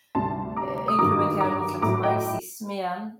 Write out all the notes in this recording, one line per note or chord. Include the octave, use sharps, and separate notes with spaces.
D2 C3 G3 A5 C6
A#5 D6
D#6
G2 D#3 F#3 A#5 D6
A#5 D6
A2 F#3 A#5 D6
D#5 G5